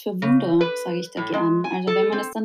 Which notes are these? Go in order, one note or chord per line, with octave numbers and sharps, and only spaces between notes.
C#3
B4
A2
G#3
G#5
A4
C4